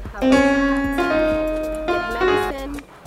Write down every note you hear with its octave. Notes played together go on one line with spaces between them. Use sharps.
C4
C#4
F4
D#4
F4
F#4
G#4